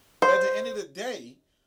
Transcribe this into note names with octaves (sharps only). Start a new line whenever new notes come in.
C5